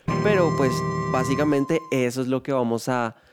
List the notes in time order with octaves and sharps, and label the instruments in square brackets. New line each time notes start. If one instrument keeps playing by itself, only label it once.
[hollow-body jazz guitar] E2 A#2 G3 [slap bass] D#3 F3 [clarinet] G4 [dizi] C6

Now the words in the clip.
pero pues básicamente eso es lo que vamos a,